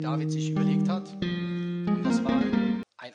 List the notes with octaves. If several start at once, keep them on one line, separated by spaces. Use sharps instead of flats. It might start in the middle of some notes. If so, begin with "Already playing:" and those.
Already playing: D#3
G3
F3
G#3
C4
A#3
A#3 C4
G#3
G3 A#3